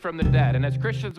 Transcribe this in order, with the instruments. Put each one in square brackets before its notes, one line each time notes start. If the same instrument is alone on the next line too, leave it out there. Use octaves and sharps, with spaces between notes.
[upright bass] D#2 C3